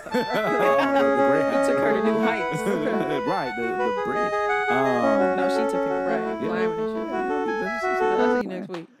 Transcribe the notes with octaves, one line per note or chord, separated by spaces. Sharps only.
A5
E5
G#4
C#5
C#4
G#4
C#4
D#5
C#4
G#4
A3
E4
F#5
B4
A3
E4
F#4
B4
A5
F#5
F#4
B4
G#4
D#5
G#4
F#5
G#4
D#5
C#4
F#4
C#4
A4
C#4
F#4
A3
E4
A3
A4
A3
E4
F#4
A4
G#5
E5
F#4
A4
B3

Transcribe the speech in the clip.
oh no, the Greyhound Took her to new heights. right, the the bridge. Um, No, she took him. right, yeah, climbing and shit. Yeah, you don't need to. shit, So I see you next week.